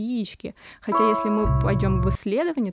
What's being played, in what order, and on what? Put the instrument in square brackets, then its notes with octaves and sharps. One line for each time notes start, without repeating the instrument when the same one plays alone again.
[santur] E4 C#5
[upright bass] C2 A2